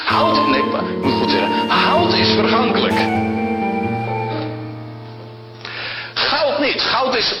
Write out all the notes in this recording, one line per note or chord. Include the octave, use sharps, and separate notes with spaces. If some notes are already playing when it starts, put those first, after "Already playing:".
A2 C6
D4
A#3
F#3
A2 A#5
D4
A#3
F#3
A2
A2
A#3
G3
A2 A5
G5
F#5
A2 G5
A#3
G3
A#2
A4
D#4